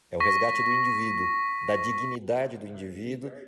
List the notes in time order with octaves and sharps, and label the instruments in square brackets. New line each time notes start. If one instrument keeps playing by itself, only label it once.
[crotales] C#6 A#6 B6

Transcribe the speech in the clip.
É o resgate do indivíduo, da dignidade do indivíduo.